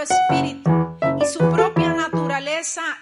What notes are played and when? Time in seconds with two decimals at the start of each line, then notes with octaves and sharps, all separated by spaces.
0.10 F#5
0.29 F#1
0.66 E2 E3
1.02 F#1 E5
1.21 D5
1.40 E2 E3 B4
1.58 A4
1.76 E2 E4
2.13 E3